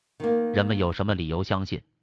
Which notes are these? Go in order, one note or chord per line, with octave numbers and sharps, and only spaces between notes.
D#3 A#3